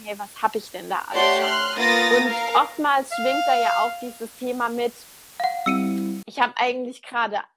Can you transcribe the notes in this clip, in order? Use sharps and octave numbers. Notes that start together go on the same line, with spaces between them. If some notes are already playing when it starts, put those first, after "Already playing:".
A3 G4 C#5 D5 F#5 C6
C6 F6 F#6
A#3 B3 F4 D#6 A6 A#6
A#4 F5
F5
F5 F#5
G3 C4 E4 E6 C#7 D#7